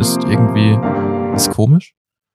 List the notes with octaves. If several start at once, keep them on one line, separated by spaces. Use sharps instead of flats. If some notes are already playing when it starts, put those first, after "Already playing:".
Already playing: C3 F3 A#3 C5
C3 F3 A#3
G2 D3 G3 A#3 F5
D3 G3 A#3